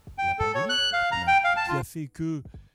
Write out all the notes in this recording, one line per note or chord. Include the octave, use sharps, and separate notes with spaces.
G5
A4
C#5
F#6
F5
A#5
G5
F5
A5
F4